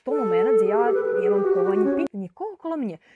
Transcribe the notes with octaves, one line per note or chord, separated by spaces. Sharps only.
A4
A4
G#4
G4
A4
B4
B4
G#4
G4
F#4
G4
F#4
F#4
C#4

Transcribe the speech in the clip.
To moment, gdje ja nemam koga ni pit, nikogo kolo mnje.